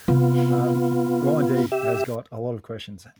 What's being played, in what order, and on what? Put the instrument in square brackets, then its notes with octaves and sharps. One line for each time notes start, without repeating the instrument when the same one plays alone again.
[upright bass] C3 [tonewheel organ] B3 F4
[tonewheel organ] G4 E5